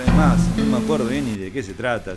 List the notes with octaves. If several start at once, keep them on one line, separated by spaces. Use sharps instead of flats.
E1 A1 F3
A3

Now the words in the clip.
Es más, no me acuerdo bien ni de qué se trata.